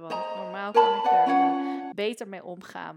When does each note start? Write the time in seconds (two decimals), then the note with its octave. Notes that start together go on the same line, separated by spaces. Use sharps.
0.10 C5 D#5 A#5
0.74 A#4 C#5 A5 B5
1.04 B4 D5 F#5
1.26 C#4 F4 C#5 F#5